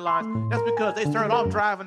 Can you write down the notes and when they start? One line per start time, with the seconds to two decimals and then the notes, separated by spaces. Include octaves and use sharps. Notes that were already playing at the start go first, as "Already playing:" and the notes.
0.07 C6
0.21 A3
0.35 A2
0.57 A#4
0.77 G#5
1.05 D3
1.20 G#3
1.32 A#4
1.46 F#2